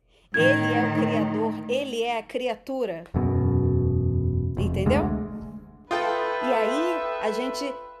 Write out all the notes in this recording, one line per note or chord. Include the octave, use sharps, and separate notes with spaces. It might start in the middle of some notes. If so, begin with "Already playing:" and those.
A2 D#3 G#6
E1 F#2 B2
F1
D2 G#3
F4 A4 B4 E5 G5 D#6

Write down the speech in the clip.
Ele é o criador, ele é a criatura. Entendeu? E aí a gente